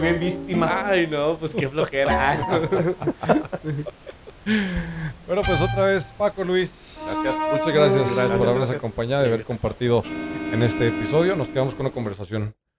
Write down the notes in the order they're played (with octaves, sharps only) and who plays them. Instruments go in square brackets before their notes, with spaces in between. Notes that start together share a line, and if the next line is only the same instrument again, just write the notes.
[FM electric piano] D#2 A#4 D5
E3 C#4 G4
[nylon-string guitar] A3 C4 F5
[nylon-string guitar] A3 [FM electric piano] A#4 C5 E5
[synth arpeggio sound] D2 C#5 F#5 B5 A6 A#6
A#5
[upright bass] F3
[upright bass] G#1 A#2 [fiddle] G5
[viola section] D#4
G3
[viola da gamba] E2 G2 D#4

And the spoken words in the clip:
bien víctima. Ay, no, pues qué flojera. bueno, pues otra vez, Paco Luis. Gracias. Muchas gracias, por habernos acompañado y haber compartido en este episodio. Nos quedamos con una conversación